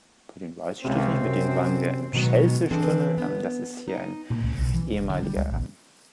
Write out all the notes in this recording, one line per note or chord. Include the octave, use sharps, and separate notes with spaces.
C#2 C3 C4
F#2
B2 D#3 F#3 G#3 B3
E3 C4 D4 G#4 A4
B3
D#4
A#2
C#2
B1
E3
E1
D3
G3
C#2
A1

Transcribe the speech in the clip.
Bei denen weiß ich das nicht. Mit denen waren wir im Schellfischtunnel. das ist hier ein ehemaliger ähm,